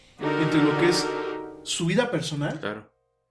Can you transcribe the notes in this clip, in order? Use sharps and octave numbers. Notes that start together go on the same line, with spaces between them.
D3 D#4 F#4 G4 A#4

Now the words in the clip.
entre lo que es su vida personal Claro.